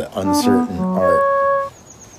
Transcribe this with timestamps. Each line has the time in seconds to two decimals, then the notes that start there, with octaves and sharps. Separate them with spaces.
0.23 D4
0.42 B3
0.73 F#3
1.01 C#5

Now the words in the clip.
it Uncertain Art.